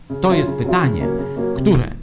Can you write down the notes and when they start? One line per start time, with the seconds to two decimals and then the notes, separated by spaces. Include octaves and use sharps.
0.10 C#3
0.28 F#3 C#4 F4
0.47 C#3
0.64 F#3 C#4 F4
0.83 C#3
1.01 F#3 A#3 C#4
1.18 C#3
1.36 F#3 A#3 C#4
1.55 C3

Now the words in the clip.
To jest pytanie, które